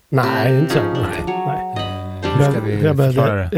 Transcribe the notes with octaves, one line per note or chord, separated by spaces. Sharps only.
C3
F3 C#4 D#4 G#4
D4
F#3 C#5
D#5 B5
G3 D4 C5